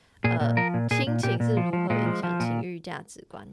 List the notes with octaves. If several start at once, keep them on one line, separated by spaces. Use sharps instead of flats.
A#2 G#4
A#2
F3 A#4
A#2
A#2 G#4
A#2
A#2 G4
A#2
F3
F3
A#2 G#3
F3
F3
A#2